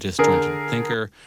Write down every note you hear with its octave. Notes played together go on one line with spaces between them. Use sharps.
D3 G#4 A#4